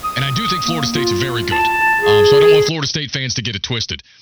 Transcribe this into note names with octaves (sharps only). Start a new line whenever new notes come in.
D#6
A#3
F4
A5
G#4
G#4